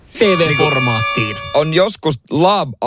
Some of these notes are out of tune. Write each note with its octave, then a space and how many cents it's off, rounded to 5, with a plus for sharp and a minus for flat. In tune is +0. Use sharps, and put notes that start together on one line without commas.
C#5 +35 D6 +15